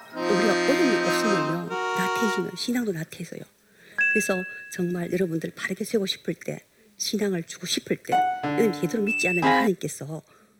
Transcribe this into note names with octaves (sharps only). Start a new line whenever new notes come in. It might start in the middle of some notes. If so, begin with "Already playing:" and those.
F3 C4 D#4
F#4 A#4
G#6 E7
F#5
D3
E7
C4 G#4 F5 G#5 B5 A#6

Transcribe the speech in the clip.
또 우리가 어려움이 없으면요 나태해지면 신앙도 나태해져요. 그래서 정말 여러분들 바르게 세우고 싶을 때 신앙을 주고 싶을 때 여러분 제대로 믿지 않으면 하나님께서